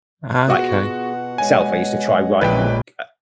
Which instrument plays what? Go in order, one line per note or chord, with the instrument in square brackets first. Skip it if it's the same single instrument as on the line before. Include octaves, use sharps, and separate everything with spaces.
[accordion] B2 F#5 [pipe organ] B3 F4 G#4 [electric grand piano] F#4
[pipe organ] G#3 C#5 D#5 [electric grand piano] G#5
[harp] A#1 [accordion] F2 A#2 E4 [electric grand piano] B4 G5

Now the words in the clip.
Ah, like, okay myself, I used to try writing, uh,